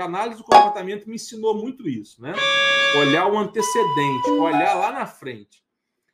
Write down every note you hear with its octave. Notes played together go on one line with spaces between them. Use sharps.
C#5 G#5
C#5 D6
B5
D4 B4
E5 F#5 G#5